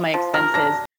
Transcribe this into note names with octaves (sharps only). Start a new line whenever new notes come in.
F3
A#4 F6
D4 A#6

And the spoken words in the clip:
my expenses